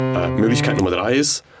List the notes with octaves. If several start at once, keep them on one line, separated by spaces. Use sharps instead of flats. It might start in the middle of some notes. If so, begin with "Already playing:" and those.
Already playing: C3
D3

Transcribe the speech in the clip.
Äh, Möglichkeit Nummer drei ist,